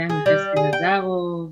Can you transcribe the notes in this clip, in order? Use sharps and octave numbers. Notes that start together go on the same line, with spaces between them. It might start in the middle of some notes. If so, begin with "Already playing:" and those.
G#4
G3
G#4
G5